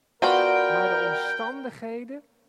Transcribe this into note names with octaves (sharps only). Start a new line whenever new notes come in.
B3 F4 F#4 A#4 D5 G5